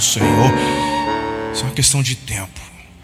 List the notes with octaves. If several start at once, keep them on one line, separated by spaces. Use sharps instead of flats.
D2 B2 D3 A#3 C#5 A#5
A2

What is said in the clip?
Senhor. Isso é uma questão de tempo,